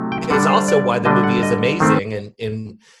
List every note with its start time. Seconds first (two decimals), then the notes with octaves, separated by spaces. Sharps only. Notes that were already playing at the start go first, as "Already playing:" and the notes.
Already playing: C3 F#3 A3 D#4
0.12 G5
0.30 D3 G3 D4 F#5
0.49 C5
0.68 D5
1.05 D3 G3 D4 D#5
1.23 F#5
1.43 D#5
1.80 D#3 A3 C4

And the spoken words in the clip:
is also why the movie is amazing and in